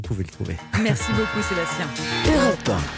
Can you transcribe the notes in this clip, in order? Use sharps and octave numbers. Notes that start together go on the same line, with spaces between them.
D#3 A4 C#5 F5
A#2 G#4 A4
G#4 C#5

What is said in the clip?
pouvez le trouver. Merci beaucoup Sébastien. Europe